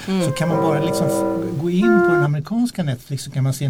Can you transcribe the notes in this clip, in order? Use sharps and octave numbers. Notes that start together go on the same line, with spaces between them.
C5
C2 A2 G3
F4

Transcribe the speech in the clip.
Mm. Så kan man bara liksom gå in på den amerikanska Netflix så kan man se